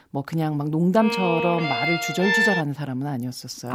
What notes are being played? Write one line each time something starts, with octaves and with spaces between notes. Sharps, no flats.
A#3
F5
A#4 A5